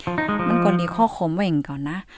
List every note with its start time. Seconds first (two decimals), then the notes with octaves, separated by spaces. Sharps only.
0.07 F3
0.18 D#4
0.29 G#3
0.39 F3